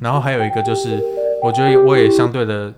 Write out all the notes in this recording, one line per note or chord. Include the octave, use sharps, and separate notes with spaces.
F#4
G5
G4
A#4
D5
G5
G4
E4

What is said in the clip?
然后还有一个就是，我觉得我也相对的